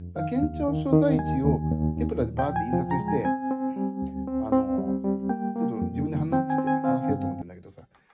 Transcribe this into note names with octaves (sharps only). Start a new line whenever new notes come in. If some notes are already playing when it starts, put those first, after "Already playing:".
Already playing: F2
D#3 F5
D#2
D#3
D#3
D#2 G#5
D#2
D#2
D#2
A#2
G5
F3
G#5
F3
A#5
G#3
G#5
C4 G#5
C4
G3
D2
C4
C4
G3
G3
A#3 G5
A#3
F2
D#3
C4 G5
G#5
C4
G#5
C4 F5
G2